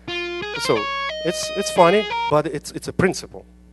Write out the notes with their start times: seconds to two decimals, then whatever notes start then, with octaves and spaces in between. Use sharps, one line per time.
0.08 F4
0.42 G#4
0.54 A#4
0.65 C5
0.76 C#5
1.09 D#5
1.43 D#5
1.77 G#4
2.10 A#4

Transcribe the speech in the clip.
So it's, it's funny, but it's, it's a principle,